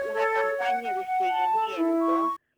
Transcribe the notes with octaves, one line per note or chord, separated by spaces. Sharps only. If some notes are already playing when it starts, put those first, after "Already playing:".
Already playing: C#5
A4
C#5
F#5
F#5
F#5
A5
A4
E4
C#6